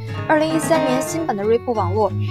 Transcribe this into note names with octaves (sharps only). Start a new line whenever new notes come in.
D#3 G#3
D#3 A3 C4
C#4
C4 D#4
D#3 A3